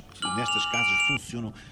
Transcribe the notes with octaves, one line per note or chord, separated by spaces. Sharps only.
G#5 D6 F6 F#7
F7
D7
F7